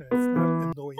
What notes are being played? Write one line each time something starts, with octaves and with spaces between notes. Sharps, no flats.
B3
E3